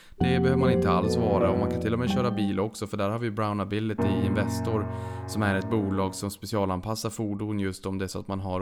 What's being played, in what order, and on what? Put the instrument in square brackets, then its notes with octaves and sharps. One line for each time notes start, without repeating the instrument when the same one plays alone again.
[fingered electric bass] F2 F3 A#3 [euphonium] G4 [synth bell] F#5
[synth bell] F#3 C5
[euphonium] B2 [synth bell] A4
[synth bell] E4 D5
[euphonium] G#2 [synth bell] G3 G5
[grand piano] F#2 A#2